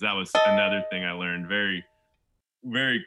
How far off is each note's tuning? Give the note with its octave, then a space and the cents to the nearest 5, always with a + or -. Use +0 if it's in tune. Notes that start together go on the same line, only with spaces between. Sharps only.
A4 +0 D#5 +10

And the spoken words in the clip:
That was another thing i learned very very